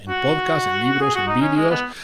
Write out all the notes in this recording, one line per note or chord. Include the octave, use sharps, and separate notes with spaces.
F#4
G#4
F#4
D#4
C#4
G#3
B3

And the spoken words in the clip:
en podcasts, en libros, en vídeos